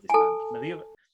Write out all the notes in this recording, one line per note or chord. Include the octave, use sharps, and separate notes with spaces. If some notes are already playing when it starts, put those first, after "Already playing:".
G#5
A4 A5